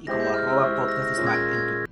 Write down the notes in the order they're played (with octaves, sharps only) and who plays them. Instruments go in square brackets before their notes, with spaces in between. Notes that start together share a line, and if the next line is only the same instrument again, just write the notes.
[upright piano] G#3 E4 G4 C5 [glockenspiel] A#6
[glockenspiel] G6
F6
E6
[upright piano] G#3 E4 G4 C5 [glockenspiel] C#6
[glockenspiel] E6
A#6
A#6
[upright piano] A#2 G#3 C#4 F4 [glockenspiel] A#6
[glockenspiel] G#6
A#6
G#6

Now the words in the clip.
y como arroba podcast en Twitter.